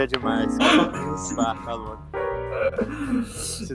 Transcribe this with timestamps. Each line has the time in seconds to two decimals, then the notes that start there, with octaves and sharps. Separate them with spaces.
0.23 A#3 C4 D4 G#4
0.93 F#2 D#6
2.14 G4 A#4 B4 C#5 D5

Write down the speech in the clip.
é demais. cara. isso. Bah, tá louco. Se